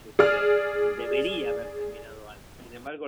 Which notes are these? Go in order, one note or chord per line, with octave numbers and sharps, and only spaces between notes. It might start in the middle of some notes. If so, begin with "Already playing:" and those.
G#4 D5 F6